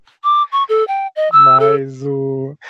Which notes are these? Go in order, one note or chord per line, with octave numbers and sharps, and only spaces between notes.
D6
C#6
A4
G5
D#5
E6
A4